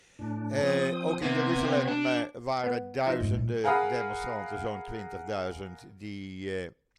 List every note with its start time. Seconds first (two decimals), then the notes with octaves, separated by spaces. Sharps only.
0.19 A2 D4
0.61 F3 C4 D#6
1.22 C3 B3 G#6
1.88 D4
2.64 B3
3.06 F3 D#4 E5
3.20 G#2
3.33 A#2 G3
3.64 G#4 A#4 F5 F#5 B5 D#6